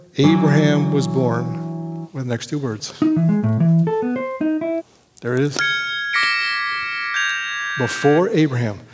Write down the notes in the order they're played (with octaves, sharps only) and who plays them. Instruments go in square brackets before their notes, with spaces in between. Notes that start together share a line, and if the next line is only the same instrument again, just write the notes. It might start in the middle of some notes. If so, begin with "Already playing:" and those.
[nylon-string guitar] E3 F#3 D4
[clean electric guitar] D#4
E3
G#3
A2
E3
A4
B3
C5
D#4
E4
[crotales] F6 G#6 C#7
D6 F6 A#6 B6 C#7 D7
G6 G#6 F7